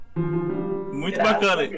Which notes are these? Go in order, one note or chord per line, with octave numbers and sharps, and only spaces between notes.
F3
F3
G3
G#3